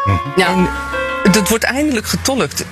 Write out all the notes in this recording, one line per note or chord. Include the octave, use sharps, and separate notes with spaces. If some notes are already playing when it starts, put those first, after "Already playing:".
Already playing: C#5
F4
C#4
A4
C#4
C#4
E4 C5
C#4
A4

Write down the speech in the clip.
Ja. En het wordt eindelijk getolkt.